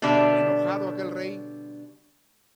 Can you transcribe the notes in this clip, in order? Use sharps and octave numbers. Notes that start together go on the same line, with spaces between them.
B2 D3 G3 D4 E5